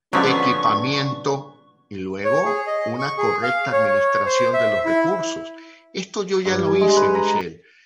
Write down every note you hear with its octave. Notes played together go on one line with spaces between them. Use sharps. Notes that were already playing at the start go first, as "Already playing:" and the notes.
D3 F3 F#3 G#3 B3 C#4 D4 C#6
C#5
G#4
D#5
C#6
G#4
F5
C#5
C#5
C5
E5
E4
G2
G#5
G#3
B4
A#5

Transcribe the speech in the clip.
equipamiento y luego una correcta administración de los recursos. Esto yo ya lo hice, Michelle.